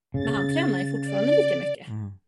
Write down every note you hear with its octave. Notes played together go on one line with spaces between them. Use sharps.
C#3 A6
D5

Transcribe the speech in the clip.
Men han tränar ju fortfarande lika mycket, Mm.